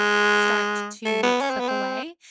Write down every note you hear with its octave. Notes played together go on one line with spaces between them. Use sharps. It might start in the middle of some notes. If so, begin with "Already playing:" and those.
Already playing: G#3
A3
B3
C#4
C4
B3
C4